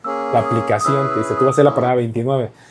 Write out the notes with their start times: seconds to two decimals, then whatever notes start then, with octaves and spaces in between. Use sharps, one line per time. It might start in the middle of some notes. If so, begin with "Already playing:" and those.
0.04 A#3 C#4 G#4 E6
0.45 D#6
0.81 D#6
0.85 C#4 E4 G#4 B4 E6
1.11 E6
1.37 D#6
1.65 A#3 C#4 E4